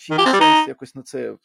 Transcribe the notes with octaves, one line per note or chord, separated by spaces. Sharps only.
D#3
G4
C4
G3
D#4